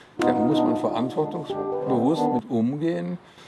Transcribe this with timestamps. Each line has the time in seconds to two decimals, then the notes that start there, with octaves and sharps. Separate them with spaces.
0.19 B2 B3 D#4 F4
0.35 D#4
0.51 B2 B3 D4 D#4
0.68 F4
0.84 D#2 D3 G3
1.17 D3 G#3 D4
1.50 G2 D3 G#3 D4 G4
1.72 B4
1.82 D3 G#3 C4 C5
2.15 D#3 B3 D4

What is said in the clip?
Da muss man verantwortungsbewusst mit umgehen.